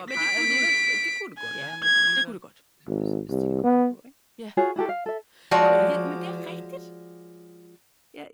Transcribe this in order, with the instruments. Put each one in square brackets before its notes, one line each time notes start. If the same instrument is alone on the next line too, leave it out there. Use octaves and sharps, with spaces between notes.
[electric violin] B6 D7
G#5
G#6
[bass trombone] G#1
C2
B3
[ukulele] F4 F#4 G#4 C#5
E4 F#4 G4 A4
F5
A4 E5
[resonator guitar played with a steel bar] F3 G#3 F#4 C#5 D5